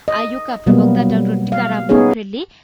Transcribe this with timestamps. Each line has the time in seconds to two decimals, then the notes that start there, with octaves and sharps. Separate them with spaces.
0.08 D#5
0.66 B2 F#3 G3 A#3 B3
1.10 G3
1.52 F5
1.89 B3 C#4 D#4 G#4 C#5